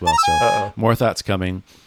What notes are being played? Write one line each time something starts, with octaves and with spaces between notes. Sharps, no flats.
A5
A#5
E6
G#5